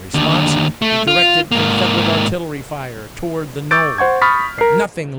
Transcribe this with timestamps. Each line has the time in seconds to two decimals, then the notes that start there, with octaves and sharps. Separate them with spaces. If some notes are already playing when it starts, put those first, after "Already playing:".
0.14 D#2 D3
0.82 A3
1.07 F4
1.52 G#2 A#3
3.71 C#6 D6 E6 G6 A6 D7
3.98 C5 F#5 C#6 G#6
4.22 B5 C#6 D#6 F6 A6 B6
4.58 A#4 C7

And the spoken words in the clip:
response, he directed Confederate artillery fire toward the knoll, but nothing